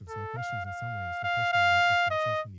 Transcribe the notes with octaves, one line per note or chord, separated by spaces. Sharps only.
A4
F5
F5
F5
F5
D#5